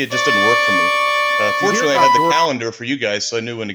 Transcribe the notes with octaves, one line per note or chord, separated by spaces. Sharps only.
D5 C#6
B5